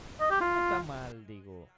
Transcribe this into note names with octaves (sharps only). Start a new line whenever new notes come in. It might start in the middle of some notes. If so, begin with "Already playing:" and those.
D#5
G4
F4